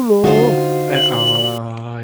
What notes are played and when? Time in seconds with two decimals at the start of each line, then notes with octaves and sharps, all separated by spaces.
0.24 D3 D#4 F4 F#4 C5
0.95 F#7